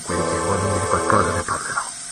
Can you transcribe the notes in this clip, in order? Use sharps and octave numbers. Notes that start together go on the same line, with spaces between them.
E2 E3 A4 C5 D5 C#6